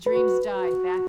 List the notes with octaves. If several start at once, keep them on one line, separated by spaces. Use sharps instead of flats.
F#4 B4
F#4